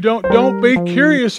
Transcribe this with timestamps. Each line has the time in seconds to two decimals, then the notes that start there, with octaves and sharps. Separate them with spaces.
0.24 C5
0.30 G3 A#4
0.76 F3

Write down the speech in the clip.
don't don't be curious